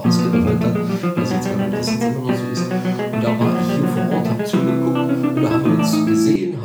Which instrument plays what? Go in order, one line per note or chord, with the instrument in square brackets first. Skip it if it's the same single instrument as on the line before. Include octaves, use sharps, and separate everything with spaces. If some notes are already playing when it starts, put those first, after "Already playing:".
[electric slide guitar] A#2 F3
B3
A#3
G#3
A3
G#3
G3
F3
B2 F3
F#3
G3
G3
G#3
A3
A#3
B2 G3
F3
F#3
F#3
G#3
A3
A3
A#2 G#3
F3
F#3
G3
F#3
F#3
F#3
A3
G#3
C3 E3 G3
A3
D4
C#4
D4
D#4
E4
A2 D#4
E3
D4
D#4
E4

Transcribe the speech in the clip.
ausgerichtet mhm. hat, weiß ich jetzt gar nicht, ob das jetzt immer noch so ist. Und da war ich hier vor Ort, habe zugeguckt und da haben wir uns gesehen,